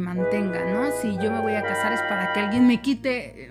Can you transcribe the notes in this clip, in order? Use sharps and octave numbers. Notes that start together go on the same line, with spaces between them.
E3 G#3 G#4 B4
F#2 A#2 G#4 G5
F#2 D#3 A#4 F5 G5 B5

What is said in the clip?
mantenga, ¿no? Si yo me voy a casar es para que alguien me quite